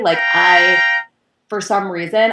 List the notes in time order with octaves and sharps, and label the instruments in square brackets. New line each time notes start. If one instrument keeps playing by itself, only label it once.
[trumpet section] F5 G5 A#5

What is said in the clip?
Like I for some reason.